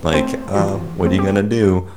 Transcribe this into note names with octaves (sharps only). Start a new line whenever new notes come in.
A3 C4 C5
F#4
E3 F4
A3 C4
G4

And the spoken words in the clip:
Like, uh, what are you going to do?